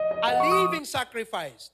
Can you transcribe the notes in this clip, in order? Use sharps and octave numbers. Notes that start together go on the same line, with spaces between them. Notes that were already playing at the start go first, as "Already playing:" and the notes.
Already playing: D#5
D#5
F#5
C#6
D#6